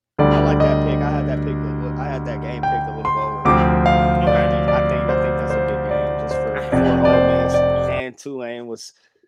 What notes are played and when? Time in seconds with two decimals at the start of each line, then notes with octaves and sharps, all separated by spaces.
0.18 D2 D3 G3 D5
0.60 D#5
2.63 G5
3.05 C6
3.45 D2 C3 F3 C4 D6
3.86 F5
4.27 D5
4.68 D5
5.09 C5
5.50 C5
5.91 D5
6.31 C5
6.72 F1 F2 C3 F3 D5
7.05 D5
7.13 C5
7.54 D5